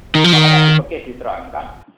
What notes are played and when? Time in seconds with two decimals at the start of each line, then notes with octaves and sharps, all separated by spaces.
0.15 D#3
0.24 F3
0.33 D#3